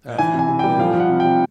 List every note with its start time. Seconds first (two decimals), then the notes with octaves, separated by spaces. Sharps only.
0.19 E3 G#5
0.34 C3
0.39 G#5
0.48 C3
0.59 G3 G5
0.79 F3 F5
0.94 F3
1.00 F#5
1.09 C3
1.20 C3 G5